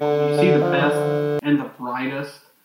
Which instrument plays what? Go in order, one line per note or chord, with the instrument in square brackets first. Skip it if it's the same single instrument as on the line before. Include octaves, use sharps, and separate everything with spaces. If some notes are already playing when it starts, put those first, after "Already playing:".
Already playing: [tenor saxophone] D3
D3
F3
D#3
D3